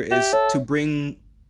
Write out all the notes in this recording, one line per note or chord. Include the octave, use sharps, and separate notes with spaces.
G4 E5
A4 C#5